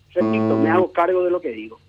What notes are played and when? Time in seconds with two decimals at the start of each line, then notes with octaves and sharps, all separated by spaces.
0.20 A2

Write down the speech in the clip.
Repito, me hago cargo de lo que digo.